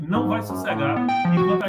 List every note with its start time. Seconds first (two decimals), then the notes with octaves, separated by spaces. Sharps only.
0.15 G#2
0.49 F#2
0.70 A2
0.96 B3
1.09 G5
1.25 F3
1.37 F#4